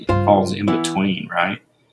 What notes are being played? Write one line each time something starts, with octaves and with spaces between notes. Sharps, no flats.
G2 C#3 F4 C5 F5
E3 B3 E4